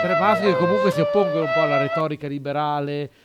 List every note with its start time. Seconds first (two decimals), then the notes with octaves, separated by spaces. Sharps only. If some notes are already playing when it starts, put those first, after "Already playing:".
Already playing: E5
0.46 C5
0.95 D5
1.44 E5